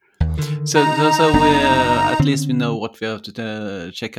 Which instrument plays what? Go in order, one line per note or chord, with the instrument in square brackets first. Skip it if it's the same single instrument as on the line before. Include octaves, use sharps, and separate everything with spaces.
[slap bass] D#2
D3 D#3
[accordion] D#4 A#5
[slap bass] F#1 B3 D4
D3 C4 C#4